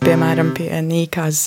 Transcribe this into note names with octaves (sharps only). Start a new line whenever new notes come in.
C3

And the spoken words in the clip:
piemēram, pie nīkās